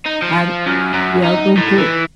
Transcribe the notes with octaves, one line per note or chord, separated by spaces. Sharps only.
D#4
F3
F#2
F#2
D#4
A2
E3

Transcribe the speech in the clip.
and we are going to